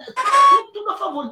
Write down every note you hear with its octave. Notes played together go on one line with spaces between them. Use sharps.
C6
D#6
C#6